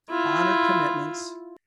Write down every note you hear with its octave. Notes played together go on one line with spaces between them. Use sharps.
E4 F4